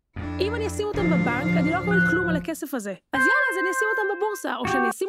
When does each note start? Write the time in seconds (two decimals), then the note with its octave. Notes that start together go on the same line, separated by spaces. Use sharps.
0.16 F2 D4 E4
0.94 D1 G2 F3 D4 F5
1.91 F#6
3.15 C5
4.65 F#4 G4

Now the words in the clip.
אם אני אשים אותם בבנק אני לא אקבל כלום על הכסף הזה אז יאללה אז אני אשים אותם בבורסה או שאני אשים